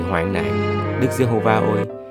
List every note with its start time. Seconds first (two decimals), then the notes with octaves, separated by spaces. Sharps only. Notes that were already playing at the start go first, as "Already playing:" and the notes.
Already playing: B3 B4
0.34 G2 D3 F3 G#3 G#4
0.84 D#3 D#4
1.32 F2 D3 G3 B3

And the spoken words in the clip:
hoạn nạn. Đức Giê-hô-va ơi,